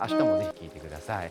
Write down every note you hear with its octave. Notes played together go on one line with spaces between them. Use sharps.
D#4